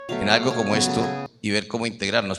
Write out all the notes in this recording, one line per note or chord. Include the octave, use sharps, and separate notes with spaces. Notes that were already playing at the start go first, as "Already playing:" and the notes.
Already playing: C#5
B2 F#3 A3 F5
F5
C#5
C#3 F#3 B3
A4
G#4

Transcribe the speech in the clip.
en algo como esto y ver cómo integrarnos?